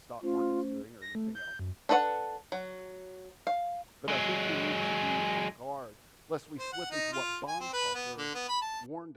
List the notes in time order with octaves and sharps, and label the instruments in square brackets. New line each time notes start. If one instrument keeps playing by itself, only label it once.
[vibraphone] A3 C#4 C5 [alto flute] F4
[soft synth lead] A#6
A3
G6
F#2
[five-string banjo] D4 A4 B4 D#5 F#5
F#3
F5
[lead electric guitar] F#3 G#3
[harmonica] C5
F#5
D#4
F4
G#5
C4
B4
B3
D3
B3
B5
A5